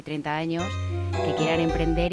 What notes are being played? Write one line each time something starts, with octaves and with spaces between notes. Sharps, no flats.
F#2 C5 D#5
F4
G2 E4 F#4 G#5
E3 A3 B3 A5
F2 C5
G#1 G4 F#5